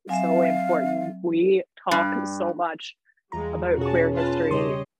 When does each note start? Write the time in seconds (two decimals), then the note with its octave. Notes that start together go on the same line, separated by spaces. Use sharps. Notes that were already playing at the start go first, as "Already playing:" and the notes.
0.09 F#3 C4 E5 F5 G#5
1.91 G2
3.32 E2 G3 G#3 F4 A#5
3.78 B2 C#4 F#4 G#4 A5
4.13 F4 B4 A5
4.51 C#3 G3 G4 C#5 D#5 C6